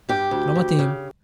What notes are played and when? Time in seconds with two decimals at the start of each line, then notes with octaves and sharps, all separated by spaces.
0.09 G2 G4
0.31 D2
0.56 D2
0.79 C#3